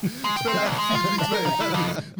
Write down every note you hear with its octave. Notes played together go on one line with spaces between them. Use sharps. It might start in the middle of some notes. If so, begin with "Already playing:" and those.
G#3
G5
C4
B1
G#3
F4
D4
A#4
D#4
E4
F2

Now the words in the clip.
We spelen eigenlijk 4-3-2.